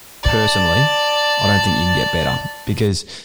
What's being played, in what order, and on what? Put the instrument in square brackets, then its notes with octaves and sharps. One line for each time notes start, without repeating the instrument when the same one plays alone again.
[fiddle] D5 A5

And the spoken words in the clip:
personally, I don't think you can get better because